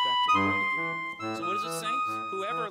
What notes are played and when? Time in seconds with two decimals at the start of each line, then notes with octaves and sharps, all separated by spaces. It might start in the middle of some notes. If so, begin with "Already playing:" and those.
Already playing: B5
0.28 D#6
0.35 G2 C6
0.77 E3
1.20 A2 E6
1.42 D#6
1.63 E3 E6
1.85 D#6
2.07 A2
2.50 E3